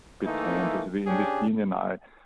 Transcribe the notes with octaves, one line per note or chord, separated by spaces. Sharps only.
E3 A3 A#3 D#4
C#4 D4 G4 G#4